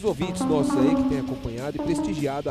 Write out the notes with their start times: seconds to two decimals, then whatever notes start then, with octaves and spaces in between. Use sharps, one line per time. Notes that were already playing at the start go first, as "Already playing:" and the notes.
0.22 F#3
0.41 C4
0.61 D4
0.70 C#4
0.78 C4
0.88 C#4
1.79 D4
1.98 D#4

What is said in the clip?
os ouvintes nossos aí que têm acompanhado e prestigiado